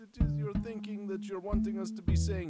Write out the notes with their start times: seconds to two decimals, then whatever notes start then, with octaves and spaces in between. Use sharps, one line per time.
0.20 D3
0.55 G#3
1.53 A3
2.08 E2